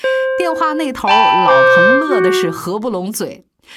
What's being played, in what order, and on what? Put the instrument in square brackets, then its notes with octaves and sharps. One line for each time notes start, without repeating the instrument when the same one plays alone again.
[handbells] C5
G5 A5 B5
[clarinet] C5 [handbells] D6 G6
[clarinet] F#4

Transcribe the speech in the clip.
电话那头，老彭乐的是合不拢嘴。